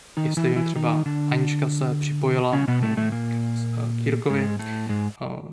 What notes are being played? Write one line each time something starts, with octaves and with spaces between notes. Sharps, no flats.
D#3 D#4
E3 E4
E3 E4
D#3 D#4
D3 D4
C#3 C#4
B2 B3
A2 A3
A2 A3
A#2 A#3
G#2 G#3
A2 A3
G#2 G#3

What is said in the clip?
jestli vím, třeba Anička se připojila mm, k Jirkovi